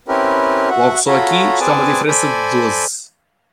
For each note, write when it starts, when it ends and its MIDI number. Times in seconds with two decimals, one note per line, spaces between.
0.08 0.70 60
0.08 0.70 61
0.08 0.70 64
0.08 0.70 67
0.08 0.70 70
0.08 0.70 71
0.70 0.99 66
0.70 0.99 76
0.70 0.99 78
1.07 1.59 65
1.07 1.59 66
1.07 1.59 69
1.07 1.59 73
1.07 1.59 82
1.07 1.59 83
1.60 2.02 60
1.60 2.02 68
1.60 2.02 71
1.60 2.02 74
1.60 2.02 80
1.60 2.02 81
2.08 2.85 69
2.08 2.85 72
2.08 2.85 74
2.08 2.85 80
2.08 2.85 83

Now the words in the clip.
Logo só aqui está uma diferença de 12,